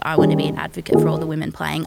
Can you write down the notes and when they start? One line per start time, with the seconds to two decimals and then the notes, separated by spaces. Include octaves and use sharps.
0.18 D#3 G3 C#4 G#4
0.92 D#3 A#3 F4 G#4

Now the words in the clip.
I want to be an advocate for all the women playing.